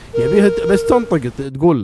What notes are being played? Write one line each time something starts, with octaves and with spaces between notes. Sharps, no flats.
A#4